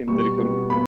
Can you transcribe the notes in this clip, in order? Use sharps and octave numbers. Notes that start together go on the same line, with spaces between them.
B2 G3 B3 C#6
B2 G3 B3
B3 B5